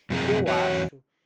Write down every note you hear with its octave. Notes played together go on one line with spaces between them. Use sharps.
F#2 C3 F3 G#4 A#5
E2 F#4 C#5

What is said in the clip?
Eu acho